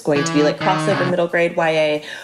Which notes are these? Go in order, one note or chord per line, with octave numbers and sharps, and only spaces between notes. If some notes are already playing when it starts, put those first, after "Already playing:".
E3
D#3
C2 C#3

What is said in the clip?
going to be like crossover middle grade YA